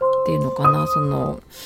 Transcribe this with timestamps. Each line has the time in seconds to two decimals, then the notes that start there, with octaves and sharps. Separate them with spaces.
0.01 C5 C6
0.64 D#6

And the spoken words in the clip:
ていうのかなその、